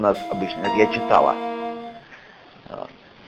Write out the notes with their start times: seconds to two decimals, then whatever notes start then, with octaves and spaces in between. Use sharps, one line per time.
0.15 E4 F5
0.65 A#3 A#5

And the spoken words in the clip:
нас обычно, я читала. Вот.